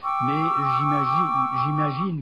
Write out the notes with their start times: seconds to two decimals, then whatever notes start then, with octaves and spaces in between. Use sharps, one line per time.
0.03 G5 C#6 D6 E6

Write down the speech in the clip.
mais j'imagine